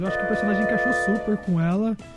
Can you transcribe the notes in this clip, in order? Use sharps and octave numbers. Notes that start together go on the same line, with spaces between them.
A#3 F4 A4 B4 D5 D#5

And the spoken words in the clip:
Eu acho que o personagem encaixou super com ela.